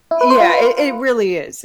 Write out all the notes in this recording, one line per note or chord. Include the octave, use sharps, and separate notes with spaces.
E4
B4
C5
F4
B4